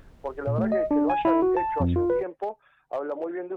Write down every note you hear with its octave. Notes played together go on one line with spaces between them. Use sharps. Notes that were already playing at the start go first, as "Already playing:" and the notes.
A#2
A3
D#5
D4
G#5
E4
F#4
A5
F2
F4
B4